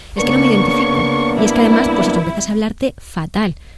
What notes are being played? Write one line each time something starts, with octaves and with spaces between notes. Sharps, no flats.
C#3 A#3 B3 D4 C#6
C2 E4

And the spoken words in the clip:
Es que no me identifico. Y es que además, pues eso, empiezas a hablarte fatal.